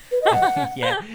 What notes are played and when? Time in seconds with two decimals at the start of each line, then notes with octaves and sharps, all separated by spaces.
0.12 B4
0.22 D#5
0.32 F#5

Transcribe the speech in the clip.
then. yeah.